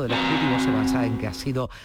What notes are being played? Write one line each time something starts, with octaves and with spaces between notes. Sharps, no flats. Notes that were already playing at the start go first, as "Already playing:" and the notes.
C4 F#4 B4 G#5 A#5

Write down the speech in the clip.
del Ejecutivo se basa en que ha sido